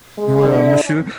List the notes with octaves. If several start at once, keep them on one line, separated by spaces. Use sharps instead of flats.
G#3
D3